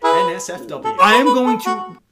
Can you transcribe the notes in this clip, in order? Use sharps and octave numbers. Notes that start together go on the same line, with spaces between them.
E4 G#4 B4
A4
C#5
B4
B4
A4
F#4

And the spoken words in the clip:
NSFW. I am going to